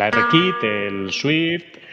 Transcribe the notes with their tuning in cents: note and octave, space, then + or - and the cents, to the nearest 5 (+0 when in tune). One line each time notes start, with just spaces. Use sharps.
A#3 +35